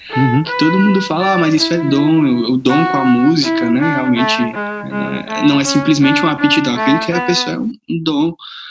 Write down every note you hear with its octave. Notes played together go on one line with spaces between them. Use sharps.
A4
B4
D5
E4
F#4
E4
D4
A3
G#3
G#3
A3
C#4
D4
D4
A3
B3